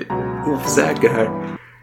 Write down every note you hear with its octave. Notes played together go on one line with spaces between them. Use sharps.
C#2 B2 F#3 A#5
G2 D3 G3 A#3 B5
G2 E3 B3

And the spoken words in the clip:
osäker här.